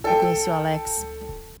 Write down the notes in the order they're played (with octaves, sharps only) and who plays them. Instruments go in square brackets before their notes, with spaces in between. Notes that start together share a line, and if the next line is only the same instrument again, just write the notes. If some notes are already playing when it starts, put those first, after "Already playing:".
[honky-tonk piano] A4 G5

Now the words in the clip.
Eu conheci o Alex